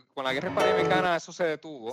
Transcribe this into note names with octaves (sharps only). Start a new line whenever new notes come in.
F1
A1 F#2
F#4 G#4 A4 B4 D#5
F#1 E3 D5
F#3 D#4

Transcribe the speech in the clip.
Con la guerra hispanoamericana eso se detuvo.